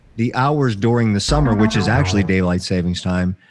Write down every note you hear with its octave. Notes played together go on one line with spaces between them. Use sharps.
G#1
A#3
A3
D3
F#2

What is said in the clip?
the hours during the summer, which is actually daylight savings time,